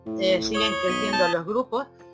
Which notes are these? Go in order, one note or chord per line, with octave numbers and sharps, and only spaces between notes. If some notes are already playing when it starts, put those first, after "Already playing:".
A2
C#5 D#6 G7
C#5
B1 B6 D#7 G7
A5 G6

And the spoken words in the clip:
eh, siguen creciendo los grupos